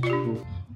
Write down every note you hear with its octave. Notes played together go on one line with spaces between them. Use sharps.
D4 F4 G4 D5